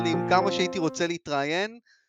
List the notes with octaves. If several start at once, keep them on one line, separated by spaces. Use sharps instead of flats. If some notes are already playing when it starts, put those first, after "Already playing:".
Already playing: A#2
F3
C4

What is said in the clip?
לי, עם כמה שהייתי רוצה להתראיין,